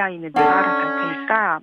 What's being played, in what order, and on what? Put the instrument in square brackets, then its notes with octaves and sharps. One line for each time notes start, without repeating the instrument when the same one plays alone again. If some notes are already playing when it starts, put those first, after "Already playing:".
[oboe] C#4 [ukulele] D4 A4 [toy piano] F#5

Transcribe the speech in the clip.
아이는 내가 알아서 할 테니까